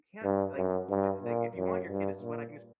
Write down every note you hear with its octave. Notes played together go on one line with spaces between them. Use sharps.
G2
F#2
G2
A#2
F#2
G2
A#2